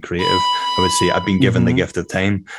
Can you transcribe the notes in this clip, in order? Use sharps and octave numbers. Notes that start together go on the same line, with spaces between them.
B5
B5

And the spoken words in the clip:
creative. I would say I've been given mm-hmm. the gift of time.